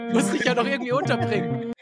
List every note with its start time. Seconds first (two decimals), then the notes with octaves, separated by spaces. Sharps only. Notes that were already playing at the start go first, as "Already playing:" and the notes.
Already playing: A#3
0.17 G3
0.47 F3
0.61 G3
0.91 D3
1.05 C3 A#3
1.20 A#2
1.35 D3
1.50 C3